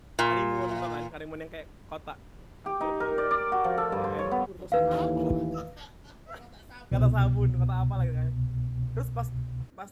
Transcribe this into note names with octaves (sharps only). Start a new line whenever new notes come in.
A#2
G4
D#4
A#4
D5
D5
F#4
F3
A4
G2
C5
C#5
B3
D#2 A2 E3 B4 F5
C2 B2